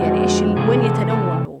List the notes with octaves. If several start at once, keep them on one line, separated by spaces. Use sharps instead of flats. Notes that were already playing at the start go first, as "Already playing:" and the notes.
Already playing: F2 D3 F3 G#3 B3 F#4
C3 E3 A3 G#4
A4
A4